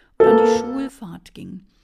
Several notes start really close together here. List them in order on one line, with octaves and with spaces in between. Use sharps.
A4 B4 A#3